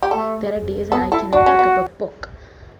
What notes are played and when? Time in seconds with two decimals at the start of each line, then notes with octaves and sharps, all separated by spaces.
0.02 G4
0.11 A3 A4
0.92 B3 A4
1.12 E4 A4
1.33 D4 F#4
1.46 C#4
1.59 B3